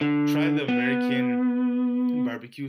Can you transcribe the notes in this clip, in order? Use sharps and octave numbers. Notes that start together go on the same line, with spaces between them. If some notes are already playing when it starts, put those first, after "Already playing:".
D3
B3